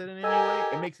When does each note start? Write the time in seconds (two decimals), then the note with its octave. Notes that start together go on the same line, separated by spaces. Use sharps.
0.23 G4 A4 A#4 D#5 G#5 E6